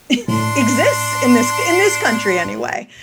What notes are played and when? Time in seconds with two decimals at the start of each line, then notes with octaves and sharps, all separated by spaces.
0.28 A2 D4 C6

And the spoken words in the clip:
exists in this in this country anyway.